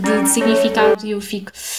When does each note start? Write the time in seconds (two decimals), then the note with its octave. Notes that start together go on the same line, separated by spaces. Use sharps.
0.04 G3 C#4
0.40 A3 C#5
0.77 G3 A4